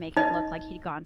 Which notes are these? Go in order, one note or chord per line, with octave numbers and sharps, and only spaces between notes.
D#4 D#5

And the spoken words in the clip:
make it look like he'd gone